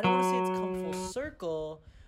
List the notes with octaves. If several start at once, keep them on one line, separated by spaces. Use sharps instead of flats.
F#3